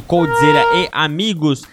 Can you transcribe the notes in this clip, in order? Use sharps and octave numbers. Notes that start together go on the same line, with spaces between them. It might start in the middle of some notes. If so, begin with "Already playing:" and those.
A#4